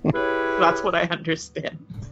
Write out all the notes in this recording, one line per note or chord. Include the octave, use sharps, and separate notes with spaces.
E4 G4 G#4 B4 C#5